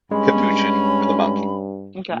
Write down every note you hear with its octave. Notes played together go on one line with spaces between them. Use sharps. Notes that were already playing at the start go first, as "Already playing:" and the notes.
G2 G#3 C#4 B5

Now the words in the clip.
Capuchin for the monkey. Okay.